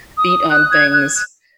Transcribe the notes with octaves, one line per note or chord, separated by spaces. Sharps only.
D#6
F#6
G#6
F#6